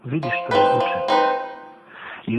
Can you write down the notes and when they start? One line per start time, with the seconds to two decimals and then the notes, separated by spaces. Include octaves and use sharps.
0.23 F3
0.51 C4 D#4 B4
0.80 F3
1.08 C4 D#4 B4